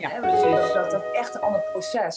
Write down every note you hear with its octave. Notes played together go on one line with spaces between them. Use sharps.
F#4
G#4
B4
D#5
D#5
D#5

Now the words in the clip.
Ja, hè. Dus dat, dat, dat is echt een ander proces.